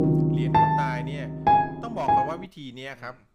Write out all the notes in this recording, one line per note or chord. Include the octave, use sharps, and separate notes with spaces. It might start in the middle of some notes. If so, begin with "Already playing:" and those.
Already playing: C#2 C3 D#3 F#3
A5
G#5
G#5